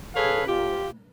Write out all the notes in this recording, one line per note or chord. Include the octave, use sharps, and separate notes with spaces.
G#4 A4 B4 C#5 F5
F4 G4